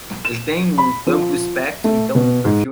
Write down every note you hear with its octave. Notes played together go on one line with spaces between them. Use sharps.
E7
B5
F3
A3
B2
G#2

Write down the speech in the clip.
Ele tem um amplo espectro, então um perfil